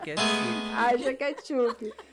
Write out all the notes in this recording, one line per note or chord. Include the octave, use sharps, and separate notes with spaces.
G#3 A3 B3 G#4